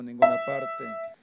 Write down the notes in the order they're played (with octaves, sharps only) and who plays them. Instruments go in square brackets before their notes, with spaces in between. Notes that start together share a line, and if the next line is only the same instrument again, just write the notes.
[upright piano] E5